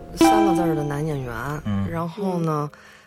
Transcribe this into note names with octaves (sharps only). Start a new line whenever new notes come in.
E4 G5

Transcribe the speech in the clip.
三个字儿的男演员，嗯然后呢，